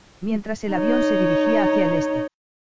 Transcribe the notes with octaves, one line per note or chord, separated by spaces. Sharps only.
D#4 C#5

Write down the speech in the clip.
mientras el avión se dirigía hacia el este.